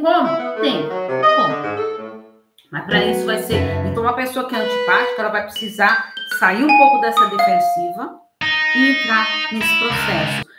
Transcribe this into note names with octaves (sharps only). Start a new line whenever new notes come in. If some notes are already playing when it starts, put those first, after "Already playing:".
E4
B3
A3
D#3
F#3
C3
D#5
D3
G#2
A4
A2
F#3 B3 B4
F#2 C#3 D#4 B4 E5 A5
B4
F#7
G6
G7
F#6
G#5
D#6
F5
D#4
E4
C#2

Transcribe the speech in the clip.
como? Tem. Tem como. Mas para isso vai ser. Então, uma pessoa que é antipática, ela vai precisar sair um pouco dessa defensiva e entrar nesse processo.